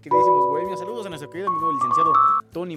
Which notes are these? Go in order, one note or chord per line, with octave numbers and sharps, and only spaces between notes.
F#4 B4 D5 B5
C#6
D6
C#6
D6
E6